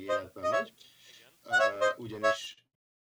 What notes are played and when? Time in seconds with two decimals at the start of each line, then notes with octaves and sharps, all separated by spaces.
0.09 C5 D#5
0.43 D#5
0.52 C#5 E5
1.52 F#5
1.59 C#5 E5
1.81 C5 D#5
2.24 C#5 E5